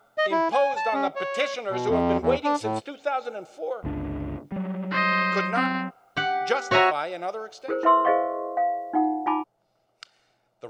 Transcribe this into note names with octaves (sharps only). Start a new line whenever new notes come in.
D#5
E4
G#5
A5
C#4
C#5
B2
F2
E2
D4
A2
G1 C#2 D4
F#3 G3
C5 D#5
C4
G4 F#5
F#4 C#5 E5 G#5 A#5
E4 G#4 A#4 C5
E4 B4 E5 C6 E6
G#4 C5 D#5 F5 C#6
F5
D#4 F4 F#5
D#4 F4 G#5 A5 B5 D6